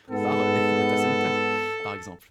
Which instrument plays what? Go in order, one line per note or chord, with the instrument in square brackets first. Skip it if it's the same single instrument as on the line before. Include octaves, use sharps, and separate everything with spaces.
[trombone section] G#2 B3 [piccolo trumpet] A4